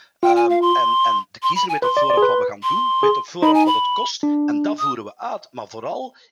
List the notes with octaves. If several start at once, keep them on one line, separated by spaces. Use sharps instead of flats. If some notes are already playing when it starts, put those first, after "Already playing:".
F4 G5
G#5
F5
C6
C6
B5
G#5
B4 C6
D5
D5
G#4
B4
C6
G#4
D#4 B5
G#5
B5
D4
D#6